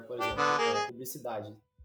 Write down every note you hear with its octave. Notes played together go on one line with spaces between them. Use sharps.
D4 G4
D3 B3
A#3 G#4
G#4